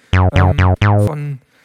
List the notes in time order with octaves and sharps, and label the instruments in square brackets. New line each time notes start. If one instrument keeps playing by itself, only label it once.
[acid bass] F#2
F#2
F#2
G#2